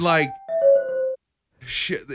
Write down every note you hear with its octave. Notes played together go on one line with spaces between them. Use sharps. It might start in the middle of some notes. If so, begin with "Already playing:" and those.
G5
E5
C#5
C5
C5